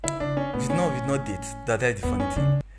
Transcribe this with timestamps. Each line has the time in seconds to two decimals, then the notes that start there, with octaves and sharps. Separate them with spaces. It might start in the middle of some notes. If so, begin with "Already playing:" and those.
0.03 D3 E4
0.20 C#3 D4
0.37 C#4
0.53 A2 B3
0.70 C#4
2.03 E2 B3
2.20 F#2 C#4
2.36 C#3 D4